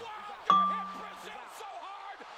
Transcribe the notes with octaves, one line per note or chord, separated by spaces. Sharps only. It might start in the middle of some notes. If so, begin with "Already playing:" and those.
D6